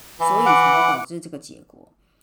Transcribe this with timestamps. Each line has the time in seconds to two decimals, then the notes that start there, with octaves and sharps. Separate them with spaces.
0.20 E3
0.46 F#5 D6